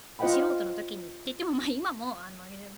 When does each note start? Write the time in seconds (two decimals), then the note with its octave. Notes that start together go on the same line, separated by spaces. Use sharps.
0.19 F4 C5 D#5 F#5 G5 B5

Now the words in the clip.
素人の時にって言ってもまあ今もあの